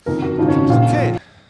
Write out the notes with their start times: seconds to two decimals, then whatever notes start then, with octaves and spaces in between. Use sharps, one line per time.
0.06 F#1 F2 D#3 A#4
0.22 F#4
0.38 G#1 F#2 C#3 F3 D#4
0.48 C#4
0.70 A#1 A#2 F3 F4
1.02 F3